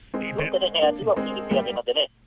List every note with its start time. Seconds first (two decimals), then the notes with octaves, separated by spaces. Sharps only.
0.14 G#3 C4
0.82 A#3 D4
1.16 G#3 C4
1.51 G3 A#3